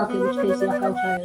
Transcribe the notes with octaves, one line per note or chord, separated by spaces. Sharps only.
B3
B4
B3 C5
C#5
C#5
D5
D5
D#5
F#5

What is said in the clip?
a que busquéis la causa de